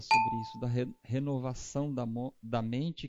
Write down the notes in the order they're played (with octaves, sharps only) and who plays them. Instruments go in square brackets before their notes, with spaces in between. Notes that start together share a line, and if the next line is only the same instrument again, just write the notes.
[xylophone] A5 D#7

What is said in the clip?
sobre isso, da re- renovação da, da mente,